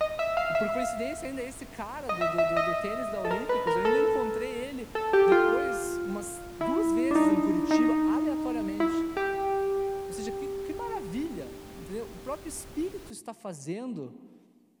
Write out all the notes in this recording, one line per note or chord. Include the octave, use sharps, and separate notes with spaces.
D#5
E5
F5
E5
D#5
E5
E5
D#5
A4
A#4
B4
A#4
A4
A4
G4
F4
E4
D4
D#4
D#4
E4
G4